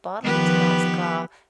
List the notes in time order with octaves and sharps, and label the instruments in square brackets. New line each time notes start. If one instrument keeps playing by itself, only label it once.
[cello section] D#3 F3 [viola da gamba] B3 G4 B4